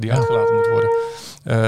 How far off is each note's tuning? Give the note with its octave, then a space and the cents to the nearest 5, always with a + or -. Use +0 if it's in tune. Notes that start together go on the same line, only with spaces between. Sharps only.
A#4 -15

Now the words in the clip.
die Ja. uitgelaten moet worden. Eh,